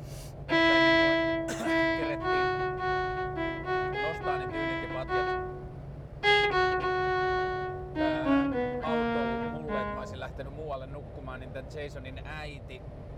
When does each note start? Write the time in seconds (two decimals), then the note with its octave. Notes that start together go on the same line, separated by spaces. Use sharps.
0.50 E4
1.64 E4
2.22 F#4
2.79 F#4
3.36 E4
3.65 F#4
3.94 G#4
4.23 F#4
4.52 E4
5.09 F#4
6.24 G#4
6.52 F#4
6.81 F#4
7.96 D#4
8.25 C#4
8.53 B3
8.82 A#3
9.68 G#3